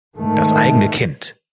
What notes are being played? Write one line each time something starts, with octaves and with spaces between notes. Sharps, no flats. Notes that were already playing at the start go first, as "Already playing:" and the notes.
G#2 D#3 A3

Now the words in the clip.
Das eigene Kind